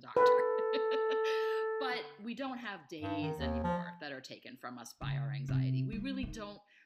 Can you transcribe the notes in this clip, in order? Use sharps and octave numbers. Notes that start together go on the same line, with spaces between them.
A4 B4
G2
D#3
D#2
F3
C#3
C3
G3
D#3